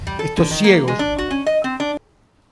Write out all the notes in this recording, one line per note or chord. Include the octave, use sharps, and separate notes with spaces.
G3
A4
D3
D#3
A#3
G#3
D4
F#4
C#4
D#5
C4
D4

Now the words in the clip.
estos ciegos